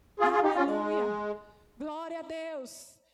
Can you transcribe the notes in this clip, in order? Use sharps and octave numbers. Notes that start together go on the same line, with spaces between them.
F4 G#4
F4 G#4
D#4 G4
C#4 F4
G#3